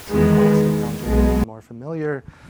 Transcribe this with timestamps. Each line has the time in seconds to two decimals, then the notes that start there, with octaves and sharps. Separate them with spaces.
0.09 E2 D#3 G#3 B3
1.06 B1 B2 G#3